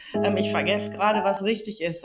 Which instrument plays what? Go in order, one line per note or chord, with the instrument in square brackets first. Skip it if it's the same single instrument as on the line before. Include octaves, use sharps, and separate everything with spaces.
[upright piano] G#2 G#3 E5 G#5
F#5 A5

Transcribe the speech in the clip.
Ähm, ich vergesse gerade, was richtig ist.